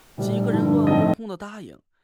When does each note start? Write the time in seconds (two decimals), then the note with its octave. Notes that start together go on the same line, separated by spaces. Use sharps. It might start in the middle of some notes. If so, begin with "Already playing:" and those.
0.17 A#1 A2 G3 D4
0.52 G1 G2 D3 F3
0.87 A2 F3 C4 D#4 D#5